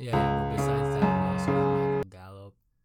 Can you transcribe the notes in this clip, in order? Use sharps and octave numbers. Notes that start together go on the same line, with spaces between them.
C#2
C#3
F#2
C#3